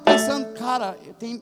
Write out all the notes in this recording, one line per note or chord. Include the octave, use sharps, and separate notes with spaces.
A3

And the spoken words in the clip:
pensando, cara, eu tenho